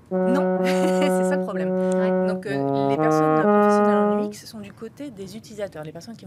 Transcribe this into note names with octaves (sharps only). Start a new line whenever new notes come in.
F#3
F#3
F#3
C#3
D#3
G#3